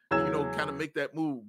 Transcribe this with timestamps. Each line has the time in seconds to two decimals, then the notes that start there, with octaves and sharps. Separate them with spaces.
0.11 E2 C#3 F#3 E6 G#6 E7